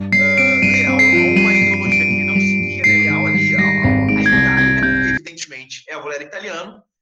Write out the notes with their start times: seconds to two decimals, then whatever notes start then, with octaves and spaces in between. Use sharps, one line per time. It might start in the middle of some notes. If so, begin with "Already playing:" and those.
Already playing: G2
0.12 G2 C7
0.38 C4 D7
0.62 G2 D#7
0.74 C7
0.81 D7
0.87 C4
0.99 C7
1.12 F3
1.18 D7
1.36 G3 D#7
1.55 D7
1.61 G2
1.74 C7
1.86 G2
1.92 D7
2.10 G2
2.35 G3
2.60 G2
2.84 G#2 C7
3.09 D#3
3.34 G3
3.58 G3 A#6
3.83 G#1 C7
4.08 G#2 D7
4.26 G#6
4.32 C2 A#6
4.57 C2 G#6
4.82 C3 G6